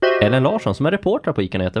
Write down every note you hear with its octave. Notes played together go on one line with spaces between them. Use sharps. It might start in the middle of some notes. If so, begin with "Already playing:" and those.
F#4 G4 C5 D#5 E5